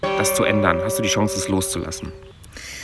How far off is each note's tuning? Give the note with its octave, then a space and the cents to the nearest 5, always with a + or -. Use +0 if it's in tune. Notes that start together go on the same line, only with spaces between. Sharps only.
G3 -20 C#5 +0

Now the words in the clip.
das zu ändern, hast du die Chance, es loszulassen.